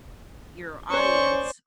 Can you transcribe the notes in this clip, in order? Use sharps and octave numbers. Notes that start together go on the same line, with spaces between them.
C#4 C5 D5 C#6